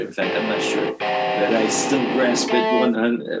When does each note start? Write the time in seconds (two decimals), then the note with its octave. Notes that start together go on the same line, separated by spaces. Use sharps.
0.22 C4 E4 G4 A4 C5 C#5
1.01 G4 C5 D#5 F#5
1.51 B3 C#4 D4 F4 G4 G#4
2.49 A4 E5 G#5 A5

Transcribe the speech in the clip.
In fact, I'm not sure that I still grasp it one